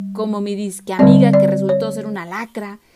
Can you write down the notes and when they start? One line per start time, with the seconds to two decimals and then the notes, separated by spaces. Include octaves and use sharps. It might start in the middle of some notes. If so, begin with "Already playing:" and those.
Already playing: G3
0.99 D3 G3 C4 D5
1.33 D5
1.69 C#5